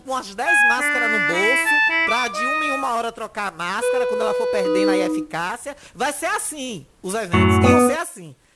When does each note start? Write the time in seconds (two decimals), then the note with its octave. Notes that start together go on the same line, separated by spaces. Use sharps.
0.46 G#5
0.80 D4
1.34 E4
1.66 A5
1.90 E4
2.08 D6
2.36 D#5
3.82 B4
4.65 D#4
7.33 F#2 A2 F#3
7.64 B3